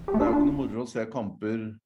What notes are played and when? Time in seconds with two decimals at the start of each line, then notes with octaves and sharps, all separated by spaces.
0.08 G4
0.14 A3
0.20 D4
0.27 F4
0.33 D4